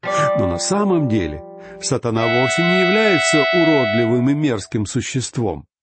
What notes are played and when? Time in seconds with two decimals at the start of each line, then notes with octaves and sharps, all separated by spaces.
0.03 F3 G3 D5
2.19 E5 F#5